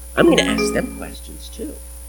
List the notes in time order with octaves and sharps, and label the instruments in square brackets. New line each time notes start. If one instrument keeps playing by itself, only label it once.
[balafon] F#4
F3
C#4
A3
G#4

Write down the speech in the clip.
I'm going to ask them questions too.